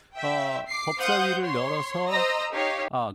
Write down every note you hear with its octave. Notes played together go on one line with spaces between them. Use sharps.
E5 G5
D6 C7
C5 F5 F#5 D#6 G6
C#5 C6
C5 D#5 A#5 E6 A#6
D#4 G4 C#5 F5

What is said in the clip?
어, 법사위를 열어서 아,